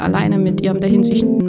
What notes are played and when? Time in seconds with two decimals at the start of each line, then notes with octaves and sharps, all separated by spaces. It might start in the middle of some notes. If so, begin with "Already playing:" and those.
0.06 F3
0.16 D#3
0.25 F3
0.48 G3
0.90 A#3
1.11 A3
1.22 C4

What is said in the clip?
alleine mit ihrem dahinsichtenden